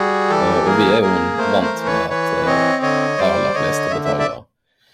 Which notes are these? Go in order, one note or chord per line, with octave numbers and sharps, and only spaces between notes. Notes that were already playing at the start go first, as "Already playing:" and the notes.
Already playing: G3 F#4 G#4
E3 G4 A4
A#3 G#4 A#4
A#3 G#4 A#4
A3 A#4 C5
A#4 C5
E3
B4 C#5
E3 B4 C#5
C4 C#5 D#5
D3 C#5 D#5
G3 C5 D5
D3 C#5 D#5
D3 E5
E5
D5 E5